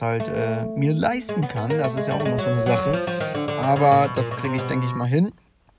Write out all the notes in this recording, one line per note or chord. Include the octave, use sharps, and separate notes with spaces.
A3
G#3
B3
B3
A#3
A3
G#3
G3
A3
G#3
F#3
F#3
F3
F3
D#3
D3
D3
C3
C#3
A#2
B2
A#2
B2
C3
B2